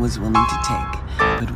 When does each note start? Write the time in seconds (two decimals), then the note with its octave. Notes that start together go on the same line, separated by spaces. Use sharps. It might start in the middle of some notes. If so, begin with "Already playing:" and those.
0.35 G#5 C6 C#6 E6
1.19 G#1 A4 D6 A6